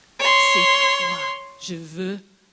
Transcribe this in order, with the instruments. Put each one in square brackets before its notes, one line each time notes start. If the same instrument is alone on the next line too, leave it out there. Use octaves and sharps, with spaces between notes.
[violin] C#5 C6